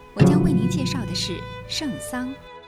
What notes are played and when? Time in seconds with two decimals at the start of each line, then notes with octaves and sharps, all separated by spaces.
0.20 A1 C#3 F3 F#3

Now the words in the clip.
我将为您介绍的是圣桑，